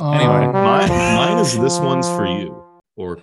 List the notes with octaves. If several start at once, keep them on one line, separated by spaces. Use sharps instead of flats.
B2
G3
F3
F3